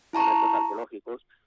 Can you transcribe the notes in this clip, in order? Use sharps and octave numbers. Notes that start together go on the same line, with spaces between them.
E4 A5 A#5 C#6